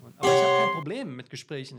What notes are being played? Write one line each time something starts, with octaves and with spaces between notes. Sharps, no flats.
C3 G4 C#5 F#5 B5 C6